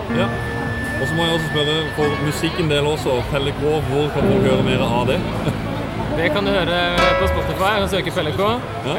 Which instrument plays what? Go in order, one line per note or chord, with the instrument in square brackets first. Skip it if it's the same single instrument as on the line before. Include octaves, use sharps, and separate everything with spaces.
[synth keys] A#2 A#3 [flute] A6
[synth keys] G#2 C#6 G#6
[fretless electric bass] A1 A#2 G3
[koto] E4 C#5